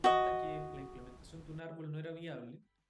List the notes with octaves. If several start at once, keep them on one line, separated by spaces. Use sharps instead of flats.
F#4 D#5